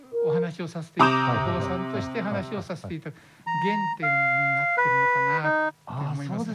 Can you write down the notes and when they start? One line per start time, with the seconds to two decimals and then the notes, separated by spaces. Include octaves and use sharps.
0.13 A#4
0.99 C3 A#5 D6 D#6 G6 E7
3.47 A#5
4.03 F5
4.77 B4
5.44 D#4